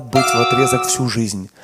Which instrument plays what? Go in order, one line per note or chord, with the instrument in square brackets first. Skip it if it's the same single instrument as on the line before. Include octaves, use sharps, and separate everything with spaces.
[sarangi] F#4 [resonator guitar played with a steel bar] F5 [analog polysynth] D6 [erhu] E6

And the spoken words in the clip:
быть в отрезок всю жизнь,